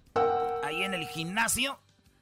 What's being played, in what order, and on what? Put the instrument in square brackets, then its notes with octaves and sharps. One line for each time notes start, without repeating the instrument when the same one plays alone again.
[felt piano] A#4 F#5 G5 E6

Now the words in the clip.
ahí en el gimnasio